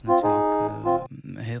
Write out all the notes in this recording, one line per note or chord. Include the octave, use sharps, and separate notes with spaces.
C4 F4
D#4 G#4
C4 F4